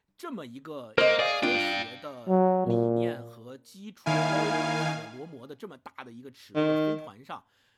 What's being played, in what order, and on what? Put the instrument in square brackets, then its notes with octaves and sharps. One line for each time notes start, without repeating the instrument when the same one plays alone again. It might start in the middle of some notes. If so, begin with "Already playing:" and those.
[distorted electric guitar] A#3 [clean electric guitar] A#4 [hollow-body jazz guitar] C5 D#5
[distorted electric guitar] G#4 [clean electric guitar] D5 F5
[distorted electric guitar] G2 G5 [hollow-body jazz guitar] D4 F4
[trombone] F#3
A#2
[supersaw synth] D#3 F5 G#5 [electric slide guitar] A#3 E4
[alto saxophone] D#3